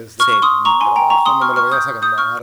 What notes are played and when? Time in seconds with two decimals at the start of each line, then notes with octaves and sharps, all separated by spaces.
0.20 C#6 F6
0.32 C#6
0.42 C6 D#6
0.65 A#5 C#6
0.80 G#5 C6
0.96 G5 A#5
1.10 A#5 C#6
1.26 C6 D#6
1.41 C#6 F6
1.56 C#6 F6
1.72 D#6 G6
2.02 D#6 G6
2.18 C#6 F6